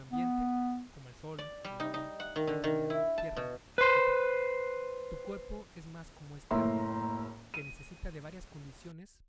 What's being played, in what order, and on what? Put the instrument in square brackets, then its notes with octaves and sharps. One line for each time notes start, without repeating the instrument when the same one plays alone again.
[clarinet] B3
[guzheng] D5
G3
D#4
D#4
F#5
D#3
D3
D#3
E4
A5
B2
[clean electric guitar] B4 C5
[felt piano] F#1 A2 A#3 E5 A#5 C6
D#7